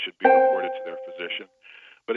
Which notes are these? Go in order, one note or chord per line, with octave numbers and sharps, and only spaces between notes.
C5 G5